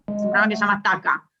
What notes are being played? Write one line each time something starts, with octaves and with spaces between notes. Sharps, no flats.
G#3
G#3
B3
A3
A3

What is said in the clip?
es un programa que se llama TACA.